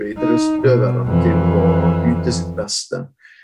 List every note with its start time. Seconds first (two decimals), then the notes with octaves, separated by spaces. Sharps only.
0.18 D#4
0.63 B2
1.06 F2 E3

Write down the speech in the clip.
idrettsutøverne til å yte sitt beste.